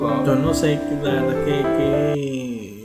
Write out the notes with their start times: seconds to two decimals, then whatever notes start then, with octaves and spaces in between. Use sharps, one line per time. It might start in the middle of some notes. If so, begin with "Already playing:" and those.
Already playing: D2 D3 D4
0.08 C4
0.28 D4
0.47 E4
1.06 G2 E3 G4
1.20 C5
1.35 A4
1.50 G4
1.64 E4
1.93 D4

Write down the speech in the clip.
¿no? yo no sé, la verdad que, que...